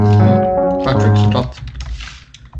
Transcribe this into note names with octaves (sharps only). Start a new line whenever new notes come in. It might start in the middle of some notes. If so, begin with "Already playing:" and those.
Already playing: G#2
F#3
C#4
G#2